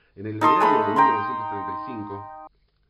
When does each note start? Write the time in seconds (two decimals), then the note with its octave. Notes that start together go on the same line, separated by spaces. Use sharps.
0.41 D#4 A4 C6 D#6
0.60 G#3 A3 B5
0.96 G5 A#5 C6